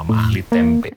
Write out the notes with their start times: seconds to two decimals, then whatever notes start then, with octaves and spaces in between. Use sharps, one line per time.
0.09 A2
0.52 A#3